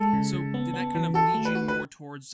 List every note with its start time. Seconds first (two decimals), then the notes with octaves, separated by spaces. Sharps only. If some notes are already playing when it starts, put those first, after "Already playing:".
Already playing: G#3 A4
0.13 C#3
0.33 C#3
0.54 B3
0.74 B3
0.95 E3
1.14 F#4 A4
1.34 A3
1.45 B4
1.55 F#4
1.68 B4